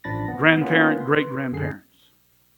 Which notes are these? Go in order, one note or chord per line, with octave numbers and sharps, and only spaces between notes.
A1 F3 D4 B5 A6 A#6
B3
A#3 B3 C#4 E4 F4
B4 C6
F#2 D3 G#4 C7